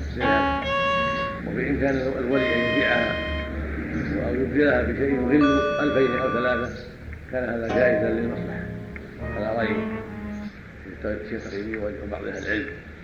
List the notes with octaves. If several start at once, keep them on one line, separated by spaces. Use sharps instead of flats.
C#4
C#5
D#5 C6
B3
D5 D6 F#6
D3
F3 G#3 C4 F#4
D2 A#2 D#5
G#2 A3
G#3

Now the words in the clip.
درهم وبإمكان الولي أن يبيعها أو يبدلها بشيء يغل ألفين أو ثلاثة كان هذا جائزا للمصلحة. على رأي الشيخ التقييمي وبعض أهل العلم.